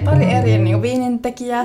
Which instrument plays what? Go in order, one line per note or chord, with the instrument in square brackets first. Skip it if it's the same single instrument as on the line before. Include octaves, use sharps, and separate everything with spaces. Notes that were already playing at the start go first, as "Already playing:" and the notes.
[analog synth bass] G2
C#3
F#3
A2
A2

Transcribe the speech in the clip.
pari eri niinku viinintekijää